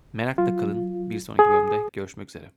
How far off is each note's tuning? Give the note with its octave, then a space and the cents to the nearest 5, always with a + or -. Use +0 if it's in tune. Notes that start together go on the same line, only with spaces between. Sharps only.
F#3 +0 F4 +0
G#4 +20 D#6 -20